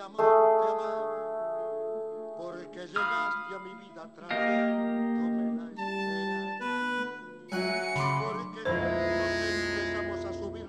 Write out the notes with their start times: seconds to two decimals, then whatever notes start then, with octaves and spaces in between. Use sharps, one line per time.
0.19 A3 G#4
2.96 F5 B5 D#6 F6
4.31 A#3 G4 D#5 F5
5.79 G3 A5
6.60 B3 B4
7.52 F#3 F#4 E5 G#5 F#6 C#7 D#7
7.96 C#3 B5 C6 D6
8.65 B1 F2 G#3 E4 C5 E5 A#5